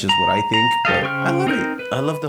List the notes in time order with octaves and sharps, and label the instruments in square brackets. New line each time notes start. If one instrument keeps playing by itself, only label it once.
[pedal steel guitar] A#5
A#5
G4 A4 D#5 F5
C#3 C5 G5 C#6 F6
C4 D#4 A#4 G6
B4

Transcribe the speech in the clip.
just what I think, but I love it. I love the